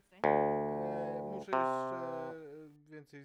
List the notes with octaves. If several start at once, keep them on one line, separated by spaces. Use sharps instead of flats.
D2
C3